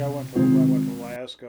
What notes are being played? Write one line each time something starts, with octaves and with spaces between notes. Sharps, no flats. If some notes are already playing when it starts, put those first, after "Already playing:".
Already playing: C3
C3 D#3 G#3 C4 F4